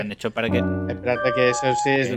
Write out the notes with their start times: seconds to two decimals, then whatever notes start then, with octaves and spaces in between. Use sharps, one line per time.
0.48 F#2 D4
1.16 D5 G6
1.51 G#5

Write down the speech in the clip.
han hecho para que. Espérate que eso sí es ¿Qué?